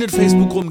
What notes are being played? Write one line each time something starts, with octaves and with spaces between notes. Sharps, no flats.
F#3 B3 D#4 F#4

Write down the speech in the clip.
den Facebook-Gruppen